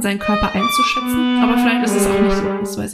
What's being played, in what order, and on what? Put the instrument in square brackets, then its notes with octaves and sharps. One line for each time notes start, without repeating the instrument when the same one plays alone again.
[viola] D#5
D6
B3
G3 G#3